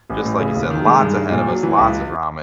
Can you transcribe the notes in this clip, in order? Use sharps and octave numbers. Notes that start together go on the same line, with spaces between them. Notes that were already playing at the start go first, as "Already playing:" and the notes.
A1
A2
C#3
D#2
D#3
G#3
G2
G2
A#2
F#3
E3
C#2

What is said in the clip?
Just like you said, lots ahead of us, lots of drama.